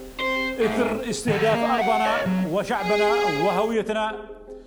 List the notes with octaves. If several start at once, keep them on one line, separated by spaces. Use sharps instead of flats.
C4 C5
G#2 A3
D#3 A4
A#3 A#4
E5 F#5
C#5 D#5
F#3
G#4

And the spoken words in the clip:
إثر استهداف أرضنا وشعبنا وهويتنا